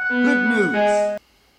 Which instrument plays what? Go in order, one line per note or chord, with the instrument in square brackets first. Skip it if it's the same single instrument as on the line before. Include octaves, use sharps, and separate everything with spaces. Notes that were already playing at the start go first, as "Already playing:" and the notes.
Already playing: [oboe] F#5
[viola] B3
G#3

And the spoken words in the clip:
good news.